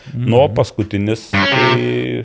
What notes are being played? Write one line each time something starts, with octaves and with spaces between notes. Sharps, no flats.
G2
C#4
C3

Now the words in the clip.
Mhm. Nu, o paskutinis tai...